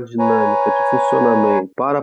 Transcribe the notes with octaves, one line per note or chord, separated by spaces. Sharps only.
B4 C#5 G#5 A#5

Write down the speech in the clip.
dinâmica de funcionamento para a